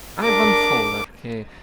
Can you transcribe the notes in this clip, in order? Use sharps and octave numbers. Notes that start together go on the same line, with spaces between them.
D4 A#4 D6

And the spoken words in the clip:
Ivan Fowler, che